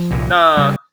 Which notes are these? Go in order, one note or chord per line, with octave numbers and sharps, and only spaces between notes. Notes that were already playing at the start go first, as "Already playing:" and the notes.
Already playing: F3
C2 A#2
C#3 G3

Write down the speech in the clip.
那